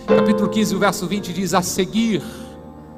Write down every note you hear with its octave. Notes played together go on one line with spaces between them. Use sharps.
G#3 A4 C5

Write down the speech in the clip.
capítulo 15, o verso 20 diz: A seguir,